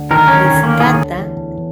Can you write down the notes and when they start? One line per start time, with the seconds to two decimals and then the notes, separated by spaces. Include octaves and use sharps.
0.11 D#3 A#4
0.28 C#4
0.45 D#3
0.63 A#3
0.80 D#3 G#4